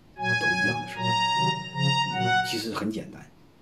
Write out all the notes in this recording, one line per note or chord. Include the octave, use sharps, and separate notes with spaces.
A#2 F#3 G#5
A#2 F#3
A#2 F#3 A#5
C3 D#3 F#3
C#3 F3 A#5
A#2 F#3 F#5